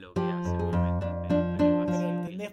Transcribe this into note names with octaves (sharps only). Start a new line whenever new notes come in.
F3 G4
F2
G#4
F2
F2 D4
F3 D4
F3 D4
F3